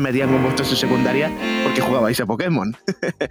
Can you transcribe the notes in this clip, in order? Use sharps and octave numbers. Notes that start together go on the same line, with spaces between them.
F2 C3 D#3 A#3
G3 A#3 D#4
A3 C4 F4 C5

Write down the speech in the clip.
metían con vosotros en secundaria porque jugabais a Pokémon.